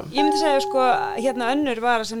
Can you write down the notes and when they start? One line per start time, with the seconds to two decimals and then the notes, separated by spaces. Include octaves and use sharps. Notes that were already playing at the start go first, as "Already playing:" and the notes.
0.18 G4 G#5